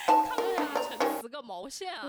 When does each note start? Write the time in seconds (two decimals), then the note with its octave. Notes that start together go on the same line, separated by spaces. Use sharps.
0.08 D#4 G#5 A5
0.38 A#4
0.58 D4
0.75 D5 A#5
1.00 D#3 G3 C#4